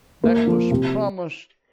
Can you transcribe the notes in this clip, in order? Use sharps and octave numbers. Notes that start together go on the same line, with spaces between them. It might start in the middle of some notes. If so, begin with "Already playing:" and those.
A#3
F3
C3